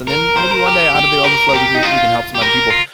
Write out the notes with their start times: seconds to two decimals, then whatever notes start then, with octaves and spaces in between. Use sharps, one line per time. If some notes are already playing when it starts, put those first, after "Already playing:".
0.07 A#4
0.37 C5
0.51 A#4
0.66 G4
0.95 G4
1.24 A#4
1.49 A#4
1.53 G4
1.75 D#4
1.83 F4
2.35 G4
2.41 A#4
2.70 F4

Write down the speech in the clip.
And then maybe one day out of the overflow we can we can help some other people.